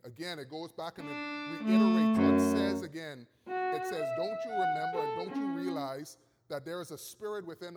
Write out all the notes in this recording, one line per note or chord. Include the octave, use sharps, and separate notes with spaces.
D4
A3
F#2
F#4
E5
F#5
A4
C#4